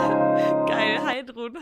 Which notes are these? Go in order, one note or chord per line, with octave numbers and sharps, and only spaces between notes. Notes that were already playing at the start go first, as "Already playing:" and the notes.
Already playing: C#3 F3 G#3 D#4 C5 G#5